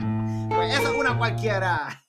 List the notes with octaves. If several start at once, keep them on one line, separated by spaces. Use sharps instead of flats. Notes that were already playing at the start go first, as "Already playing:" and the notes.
Already playing: A2
A4
A#4
A#2